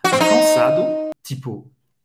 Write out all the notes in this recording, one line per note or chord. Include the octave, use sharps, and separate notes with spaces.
F#4
C4
D#4